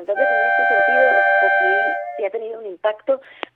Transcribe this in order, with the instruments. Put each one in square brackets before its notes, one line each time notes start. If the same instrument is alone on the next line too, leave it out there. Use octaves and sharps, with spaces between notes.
[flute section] D5 F5 [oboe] G5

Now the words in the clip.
Entonces, en este sentido, pues sí, sí ha tenido un impacto,